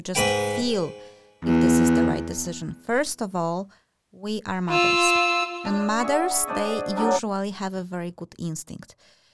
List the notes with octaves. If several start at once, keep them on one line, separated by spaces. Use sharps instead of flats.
G#2 B4 G5
E2
F4 E6
D4
G#4 E5 F#5 C#6
B5
D4 C5 D5 D#5
G#4
A2 C#3 F#3 D4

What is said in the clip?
Just feel if this is the right decision. First of all, we are mothers, and mothers they usually have a very good instinct.